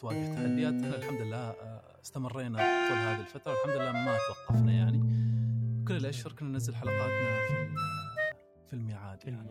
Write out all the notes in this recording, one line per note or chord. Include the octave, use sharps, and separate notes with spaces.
D#3
B2
C3
A4
F4 E5 F#5 G5 F7
C5
C#5
E5
F5
C#5
D#6
A#2 A3
A#2
G#2 C3 C5
D3 D#3 A#3
E6
D#5